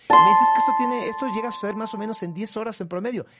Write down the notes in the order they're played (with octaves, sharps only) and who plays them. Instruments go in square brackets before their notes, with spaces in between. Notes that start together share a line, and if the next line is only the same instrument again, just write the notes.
[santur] A5 C6